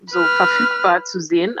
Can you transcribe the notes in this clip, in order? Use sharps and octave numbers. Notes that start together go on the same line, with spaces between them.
B4 F6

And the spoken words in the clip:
so verfügbar zu sehen.